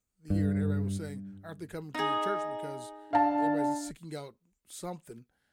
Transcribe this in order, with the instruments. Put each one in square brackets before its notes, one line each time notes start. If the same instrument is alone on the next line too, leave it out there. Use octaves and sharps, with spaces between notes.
[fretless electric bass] G2
[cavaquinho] D#4 G#4
[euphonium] D4 [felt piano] F5 A5